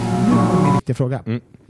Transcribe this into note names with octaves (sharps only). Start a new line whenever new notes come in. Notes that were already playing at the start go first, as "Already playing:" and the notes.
Already playing: A#1 A#2 F#3
A#1 A#2 F#3 C#6
B5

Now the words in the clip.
Nu kommer min riktiga fråga.